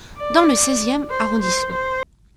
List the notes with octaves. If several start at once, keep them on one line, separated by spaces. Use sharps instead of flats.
D5
C5
C5
C5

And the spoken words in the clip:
dans le 16e arrondissement.